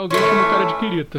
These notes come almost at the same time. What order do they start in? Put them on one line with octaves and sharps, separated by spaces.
C#4 A3 E3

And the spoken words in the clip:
alguém, chama o cara de Kirito.